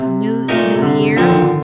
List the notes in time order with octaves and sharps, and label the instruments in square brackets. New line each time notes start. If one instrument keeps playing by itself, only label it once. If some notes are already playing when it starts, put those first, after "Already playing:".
Already playing: [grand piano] C3
[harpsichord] A#2 A3 D#4 A#4
[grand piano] C3
D3
[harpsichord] A#2 F3 C4 [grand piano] D3
[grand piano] D#3
D3